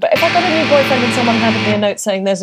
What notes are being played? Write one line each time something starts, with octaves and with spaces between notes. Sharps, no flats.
A2 G3